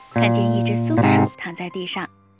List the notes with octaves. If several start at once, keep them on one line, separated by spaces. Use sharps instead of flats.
A#2
A#2
G#2 C3